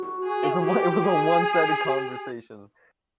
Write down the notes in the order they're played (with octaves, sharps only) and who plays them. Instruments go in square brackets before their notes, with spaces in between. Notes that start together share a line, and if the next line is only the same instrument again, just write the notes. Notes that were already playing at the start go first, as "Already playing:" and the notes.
Already playing: [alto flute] F#4
[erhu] G#4
[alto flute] F#4 [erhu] G4
[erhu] G#4
[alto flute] G4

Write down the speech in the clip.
It's a it was a one-sided conversation.